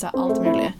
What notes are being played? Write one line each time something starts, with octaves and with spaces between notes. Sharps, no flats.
C4
A3
E4